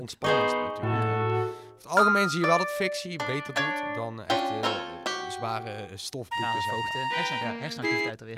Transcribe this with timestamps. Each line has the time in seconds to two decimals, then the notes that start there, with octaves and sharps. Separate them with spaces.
0.24 B3 D#4 G#4 C5 C6 C#6
0.83 A2 F#4 A4
1.97 D#6 F6
2.44 D5
3.20 D4
3.56 D4 C#5
4.30 C#4 D4 F4 G5
4.63 C4 F4 A4 C5 C#5
5.06 F#4 G4
6.31 A#5
7.10 B4 G5
7.44 A#3
7.82 E4 G#4 C7